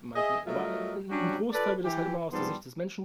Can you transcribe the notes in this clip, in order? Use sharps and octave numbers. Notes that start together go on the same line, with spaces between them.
G#4 D#5 E5
F#3 G3 A3 F4 A#4 D#5
F#3 G3 C#4 D4 F#4 G4
F4 A4 B4 D5
E3 G4
G#2 F3 G3 B3 A5 C6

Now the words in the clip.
in manchen- Aber in, im Großteil wird es halt immer aus der Sicht des Menschen